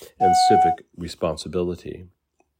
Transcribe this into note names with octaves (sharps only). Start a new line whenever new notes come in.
F#5